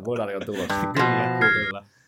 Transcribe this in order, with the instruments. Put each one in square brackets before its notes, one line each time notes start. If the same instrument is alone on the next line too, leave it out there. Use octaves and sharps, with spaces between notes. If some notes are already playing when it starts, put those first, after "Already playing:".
[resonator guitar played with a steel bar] G2
[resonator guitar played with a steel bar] B2 F3 [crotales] A#6
[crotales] F6 G#6 C7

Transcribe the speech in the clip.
Bodari on tulossa. Kyllä. kyllä, kyllä.